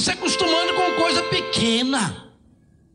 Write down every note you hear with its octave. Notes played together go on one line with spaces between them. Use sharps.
A4 C5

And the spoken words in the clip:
se acostumando com coisa pequena.